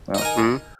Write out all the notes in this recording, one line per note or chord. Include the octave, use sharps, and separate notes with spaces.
D#4 A#4 D#5 G#5